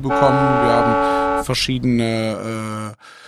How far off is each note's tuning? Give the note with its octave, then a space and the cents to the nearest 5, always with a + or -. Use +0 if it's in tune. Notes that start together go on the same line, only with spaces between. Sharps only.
C#4 +35 A4 +0 F#5 +45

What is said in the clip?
bekommen, wir haben verschiedene